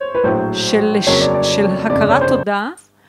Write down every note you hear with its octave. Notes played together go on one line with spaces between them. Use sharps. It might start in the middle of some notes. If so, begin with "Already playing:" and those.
Already playing: C5 C#5
B4
A#1 A2 F#3 C5
F2 C#3 F#3 A#3 C#5
D5
D5
G1 F2 C#3 D5
C#5
C5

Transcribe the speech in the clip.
של, של הכרת תודה